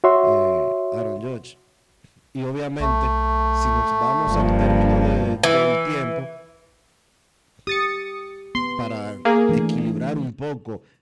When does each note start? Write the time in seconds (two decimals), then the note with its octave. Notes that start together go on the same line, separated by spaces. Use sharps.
0.04 F#4 C#5 E5 C6
2.80 B1 A3
4.27 F#1 G2 F3 A#3
5.43 E3
7.67 G4 D#6 A6 C#7
8.55 B3 C6
9.25 A#3 G#4
9.49 E3 A3 D4